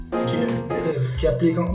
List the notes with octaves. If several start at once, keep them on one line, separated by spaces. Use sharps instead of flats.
F3 A#3 C4 G#4 D#5
F3 C4 G#4 D#5